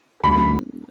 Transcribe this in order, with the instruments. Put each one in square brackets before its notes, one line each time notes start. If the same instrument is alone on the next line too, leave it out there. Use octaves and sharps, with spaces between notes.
[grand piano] D2 [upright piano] B5